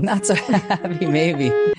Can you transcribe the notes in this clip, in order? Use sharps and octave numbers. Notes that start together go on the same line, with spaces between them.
G#4
F4
G#4